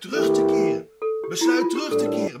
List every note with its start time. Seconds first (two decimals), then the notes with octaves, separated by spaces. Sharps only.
0.13 E3 A#3 E4 G4 A4
1.02 A4
1.24 G4
1.41 E4
1.46 F4
1.61 F4
1.75 G4
1.90 A2 G3 D4 A4
2.06 A#4